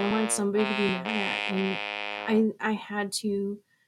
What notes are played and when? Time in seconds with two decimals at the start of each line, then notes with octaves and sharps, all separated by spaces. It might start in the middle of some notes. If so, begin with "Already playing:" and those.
Already playing: A#2
0.56 C3
1.05 G#2
1.53 G#2